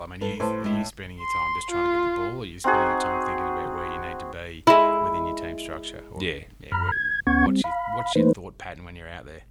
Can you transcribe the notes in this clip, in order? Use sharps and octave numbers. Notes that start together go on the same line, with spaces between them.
G2 A4 B4
A2 B4 C5 A5
G#3 E4
C6
F4
C4 D#4 F#4 G#4
G#3 E4
F#2 A#5 B5 F6
G#6
D2 B3 C#4 F#5 C#6 G#6
G3 C4
F5 B5
E3 A3 A#3 D#4 B4 C5